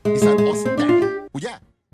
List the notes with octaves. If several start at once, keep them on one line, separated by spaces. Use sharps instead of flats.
G#3
G#3
G#3
G#3
C4
D4
F4
G4